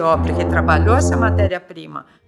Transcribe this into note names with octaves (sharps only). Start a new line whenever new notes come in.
E2
E2
F2
E2
E2
F2